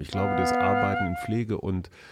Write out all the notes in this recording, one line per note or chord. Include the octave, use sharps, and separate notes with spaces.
B3 F5